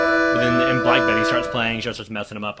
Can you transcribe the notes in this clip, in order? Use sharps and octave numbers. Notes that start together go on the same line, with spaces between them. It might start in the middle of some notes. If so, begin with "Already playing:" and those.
Already playing: E4 B4 D5
E4 B4 D5
E4 B4 D5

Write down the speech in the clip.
But then, and Black Betty starts playing. She starts messing him up.